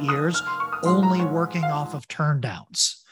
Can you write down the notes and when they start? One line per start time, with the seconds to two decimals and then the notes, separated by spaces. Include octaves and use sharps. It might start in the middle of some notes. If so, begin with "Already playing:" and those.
Already playing: F1 D#2 D#3
0.08 D#6
0.34 F6
0.47 C6
0.60 C#6
0.73 D#6
0.85 A#1 G#2 F3 G#3 C6
1.03 A#5
1.19 C#5
1.63 F5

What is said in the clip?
years, only working off of turndowns.